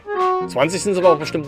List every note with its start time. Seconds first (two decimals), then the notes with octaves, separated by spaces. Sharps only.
0.07 G#4
0.15 F#4
1.02 F#4